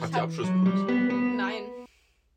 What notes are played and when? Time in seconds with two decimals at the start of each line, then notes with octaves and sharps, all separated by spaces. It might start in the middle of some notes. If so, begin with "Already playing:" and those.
Already playing: E3
0.44 F#3
0.66 G3
0.89 B3
1.10 B3